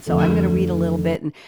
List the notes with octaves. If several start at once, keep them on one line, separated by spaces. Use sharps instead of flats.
F2 D3 A3